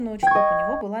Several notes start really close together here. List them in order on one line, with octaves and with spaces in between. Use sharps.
G5 G#6 C#6 D#5